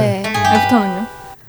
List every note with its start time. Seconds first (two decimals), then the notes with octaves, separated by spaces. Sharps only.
0.24 A3
0.34 G#4
0.44 G4
0.55 B4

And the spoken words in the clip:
네. 어. 애프터는요?